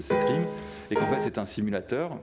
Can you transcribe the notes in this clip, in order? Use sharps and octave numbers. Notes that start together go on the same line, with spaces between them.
D#3 G#3 B4
D#3 G#3 A#4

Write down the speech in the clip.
ses crimes, et qu'en fait c'est un simulateur.